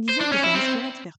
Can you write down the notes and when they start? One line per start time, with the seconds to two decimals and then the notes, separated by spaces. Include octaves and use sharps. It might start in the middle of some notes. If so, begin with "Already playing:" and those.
0.09 C5
0.21 D4
0.32 C#4
0.43 E4
0.55 C4